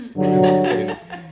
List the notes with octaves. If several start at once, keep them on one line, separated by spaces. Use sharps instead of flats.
G2 D3 F#3